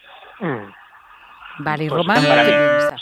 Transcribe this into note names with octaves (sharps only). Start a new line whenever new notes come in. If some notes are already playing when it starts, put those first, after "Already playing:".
D3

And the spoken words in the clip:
Mm. Vale, ¿y pues, Román qué piensa?